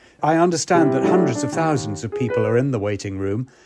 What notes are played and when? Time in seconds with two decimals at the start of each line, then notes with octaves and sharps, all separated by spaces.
0.75 C3 G3 E4
1.04 F#3 G3 A3 D4 E4
1.35 D4
1.52 D#2
2.12 G#4
2.29 B4 B6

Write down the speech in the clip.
I understand that hundreds of thousands of people are in the waiting room,